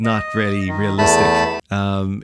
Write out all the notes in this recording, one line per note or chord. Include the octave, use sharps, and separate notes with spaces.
D#5
D#3
E2 A3 A5 B5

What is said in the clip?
not really realistic. Um,